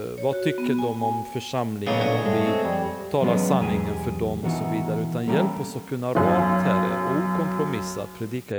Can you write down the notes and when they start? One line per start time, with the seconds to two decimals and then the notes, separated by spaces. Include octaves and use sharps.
0.18 C#5
0.33 F#4
0.58 B3
0.79 G#5
1.87 A#2 C#3 F#3 B3 G#4 C#5 D#5
2.01 D3 F#4
2.25 G2 G#3 A3
2.46 C4
2.64 F2 G3
3.22 F#3 G#3 B3 C#4
3.60 B1 E2 G4 G#4 G#5
4.43 B2 D#3 E3 F#4
5.28 G3 A3 A#3 C#4 G4
6.15 B1 F#2